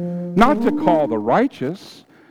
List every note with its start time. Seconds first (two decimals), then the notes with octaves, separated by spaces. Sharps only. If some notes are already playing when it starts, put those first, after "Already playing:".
Already playing: F3
0.42 A#3
0.47 G#3
0.58 A#3
0.69 D4
0.79 D#4